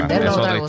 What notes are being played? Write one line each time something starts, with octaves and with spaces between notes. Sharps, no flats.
D4
A#3
G3
F3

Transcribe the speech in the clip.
venderlo es es otra otra cosa.